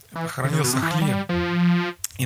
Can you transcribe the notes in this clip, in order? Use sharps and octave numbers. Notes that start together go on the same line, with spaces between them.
E3
D3
C#3
B2
C3
E3
F3
G3
F3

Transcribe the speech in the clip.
хранился хлеб– и